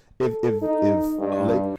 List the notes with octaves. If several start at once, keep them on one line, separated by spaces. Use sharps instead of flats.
A4
D#4
G2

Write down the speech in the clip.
if if if oh. Le,